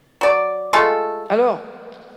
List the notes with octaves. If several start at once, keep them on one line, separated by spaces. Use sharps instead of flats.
F#3 D5
G#3 A3 F4 A4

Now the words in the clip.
Alors,